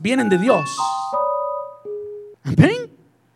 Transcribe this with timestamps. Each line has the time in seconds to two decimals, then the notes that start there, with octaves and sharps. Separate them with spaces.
0.17 G#5 F#6
0.48 C#6 A6 E7
0.77 G5 A#5 C6 D#6
1.13 C#5 D5 B5 D#6
1.85 G#4